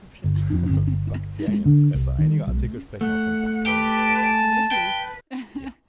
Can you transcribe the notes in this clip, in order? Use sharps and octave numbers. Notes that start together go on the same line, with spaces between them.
G1
F2
G1
G#3
D3
C2
D#3
B1
A3 F#5
G4 B4 A5
G#5
B4 G5